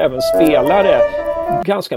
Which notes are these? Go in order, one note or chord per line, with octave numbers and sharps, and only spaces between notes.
E5
F#2
D5
A#5
D5
D5
E4
F4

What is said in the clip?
även spelare ganska